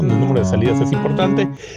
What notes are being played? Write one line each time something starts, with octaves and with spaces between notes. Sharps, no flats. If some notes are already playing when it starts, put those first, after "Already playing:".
Already playing: F#3
C#3
F#2
C#3
C#2 G#3
C#3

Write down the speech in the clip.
El número de salidas es importante